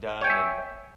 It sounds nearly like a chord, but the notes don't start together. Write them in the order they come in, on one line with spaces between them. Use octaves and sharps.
C#5 G5 G#5 E5